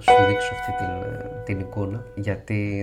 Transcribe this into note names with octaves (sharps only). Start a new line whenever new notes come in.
B4 F#5